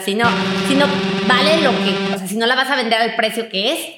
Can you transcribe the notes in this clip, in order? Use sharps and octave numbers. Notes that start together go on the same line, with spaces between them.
F#3 G3